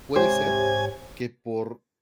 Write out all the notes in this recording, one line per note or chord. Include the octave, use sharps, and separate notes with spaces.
G#2 C3 G4 C5 C#5 G#5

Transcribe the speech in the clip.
Puede ser que por